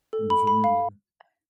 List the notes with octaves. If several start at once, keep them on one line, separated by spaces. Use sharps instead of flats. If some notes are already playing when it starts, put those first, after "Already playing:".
A4
B5
B5
F5